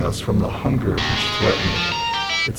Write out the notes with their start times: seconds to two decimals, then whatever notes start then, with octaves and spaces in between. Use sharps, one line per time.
0.98 D#2
1.16 G#3
1.42 G2
1.59 G2
1.75 F3
1.92 A#5
2.14 G4
2.30 E4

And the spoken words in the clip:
us from the hunger which threatened. It